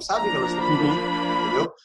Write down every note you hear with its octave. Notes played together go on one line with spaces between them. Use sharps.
F3 A#3 D4 A#5
B5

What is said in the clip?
sabem que elas estão uhum. comprometidas. Uhum entendeu?